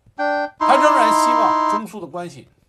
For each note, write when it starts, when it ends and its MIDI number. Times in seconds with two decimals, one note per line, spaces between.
0.19 0.45 62
0.19 0.45 79
0.61 1.76 63
0.61 1.76 64
0.61 1.76 84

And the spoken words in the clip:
他仍然希望中苏的关系